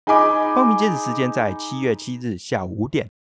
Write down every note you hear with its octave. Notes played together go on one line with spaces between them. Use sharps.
D#4 G#4 D#5 G#5 B5 D6